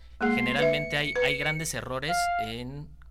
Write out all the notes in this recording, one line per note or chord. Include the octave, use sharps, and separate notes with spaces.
G#3 A#3 G#4 C6
B4 E5 C#7
B4
F5